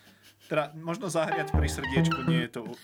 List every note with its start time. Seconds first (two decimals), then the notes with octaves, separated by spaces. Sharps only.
1.32 G4
1.54 D#2
1.84 A#5
1.96 E3
2.11 E6
2.27 E3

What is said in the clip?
Teda možno zahriať pri srdiečku nie je to